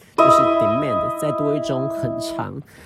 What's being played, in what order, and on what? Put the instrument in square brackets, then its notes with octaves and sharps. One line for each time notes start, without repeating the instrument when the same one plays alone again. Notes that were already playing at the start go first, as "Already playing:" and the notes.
[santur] E4 D#5 E5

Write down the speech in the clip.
就是 demand。再多一种很长